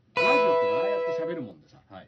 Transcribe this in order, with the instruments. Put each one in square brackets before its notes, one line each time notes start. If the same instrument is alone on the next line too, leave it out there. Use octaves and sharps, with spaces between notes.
[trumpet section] E4 E5 [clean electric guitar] B4